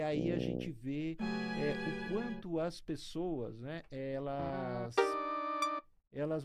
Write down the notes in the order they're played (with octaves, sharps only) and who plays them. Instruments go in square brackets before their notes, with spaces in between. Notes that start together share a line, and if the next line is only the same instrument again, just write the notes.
[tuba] B1
[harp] C#3 F#3 A3 [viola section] G4 B4 G#5
[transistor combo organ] E2
F#3
[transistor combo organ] D4 D#4 D5 [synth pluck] G4 A#4
[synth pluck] D6